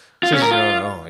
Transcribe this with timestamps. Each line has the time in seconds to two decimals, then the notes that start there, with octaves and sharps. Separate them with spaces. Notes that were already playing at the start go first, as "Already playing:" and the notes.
0.23 F4
0.33 C#4
0.42 A#4
0.51 F4